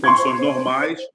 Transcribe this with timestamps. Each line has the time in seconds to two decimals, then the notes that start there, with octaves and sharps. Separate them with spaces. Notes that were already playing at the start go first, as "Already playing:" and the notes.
0.04 C6 C#6 G#6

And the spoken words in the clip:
condições normais,